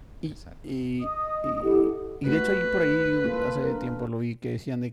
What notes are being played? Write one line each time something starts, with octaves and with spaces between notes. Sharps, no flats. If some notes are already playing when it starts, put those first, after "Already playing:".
D#5 D#6
E4 G4 A4 F#5
A3 F#4 B4
A#3 F4 A4
D4 A#4